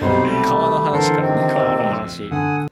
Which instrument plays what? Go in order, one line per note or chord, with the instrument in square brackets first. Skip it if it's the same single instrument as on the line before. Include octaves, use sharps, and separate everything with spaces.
[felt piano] B1 C3 [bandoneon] G3 D#4 C5
[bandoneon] G3 A3
[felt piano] D3 E3 [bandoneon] A4 A#4 C5
[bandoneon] C3 D#3 C4
[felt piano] E6
[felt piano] D3 [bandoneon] F#5 G#5 D#6